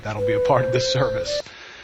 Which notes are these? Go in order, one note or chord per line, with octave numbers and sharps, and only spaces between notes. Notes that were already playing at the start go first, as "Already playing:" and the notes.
B4
C5
D5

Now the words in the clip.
That'll be a part of this service.